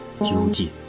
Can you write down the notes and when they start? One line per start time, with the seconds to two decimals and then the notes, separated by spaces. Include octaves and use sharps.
0.21 G#3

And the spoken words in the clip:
究竟